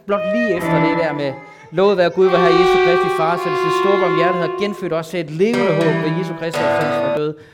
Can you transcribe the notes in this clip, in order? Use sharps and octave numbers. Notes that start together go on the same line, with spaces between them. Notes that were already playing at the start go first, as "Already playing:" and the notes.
D#5
E3 D4
F#4 G4
F4 F#4
G3
E3
A2 D3 B3
B3